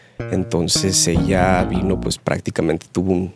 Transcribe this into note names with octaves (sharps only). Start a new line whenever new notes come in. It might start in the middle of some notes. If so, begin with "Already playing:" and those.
A#2
D#3
D#1 A#1 D#3 C#4
E1 C2
A1 F2 A#2
A#1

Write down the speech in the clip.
Entonces ella vino, pues prácticamente tuvo